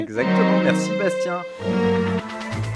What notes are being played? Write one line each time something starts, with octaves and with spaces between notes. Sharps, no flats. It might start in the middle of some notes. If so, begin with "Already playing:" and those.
D#3 F#3 C4 D#4 C5
G2 F#3 A#3 A#4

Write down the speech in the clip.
Exactement, merci Bastien.